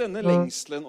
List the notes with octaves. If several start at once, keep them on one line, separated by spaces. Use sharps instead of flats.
F3